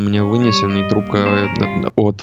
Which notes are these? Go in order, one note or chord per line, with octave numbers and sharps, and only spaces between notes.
C#4
G3 C#5
G3 D#5
A#3
C#4 C5
A#4
G3
F4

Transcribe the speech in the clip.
меня вынесен и трубка от